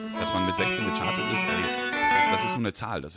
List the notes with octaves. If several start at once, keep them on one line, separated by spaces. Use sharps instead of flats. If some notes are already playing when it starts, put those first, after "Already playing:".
Already playing: A3
E4
F#3 F#4
A3
F#3 F#4
A3
F#3
A3
B3
B3
D4 A4
B3
D4
A3
F#3